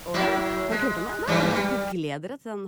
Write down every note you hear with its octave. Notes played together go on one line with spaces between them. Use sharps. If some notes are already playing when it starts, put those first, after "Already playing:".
A2 F#3 E4
G#3
G2 E3 G3
G3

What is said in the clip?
Oh, ja. Har du ikke hørt om det? Nei. Å, herregud, gled dere til den.